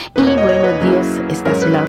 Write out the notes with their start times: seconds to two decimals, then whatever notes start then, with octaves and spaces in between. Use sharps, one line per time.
0.16 E2 B2 A#3 D#4 B4
0.27 C#5
0.38 D#5
0.49 C#5
0.60 C#5
0.64 B4
0.80 C#3 F#3 A#3 C#4 E4
1.45 G#2 F#3 C#4 A#4
1.62 B4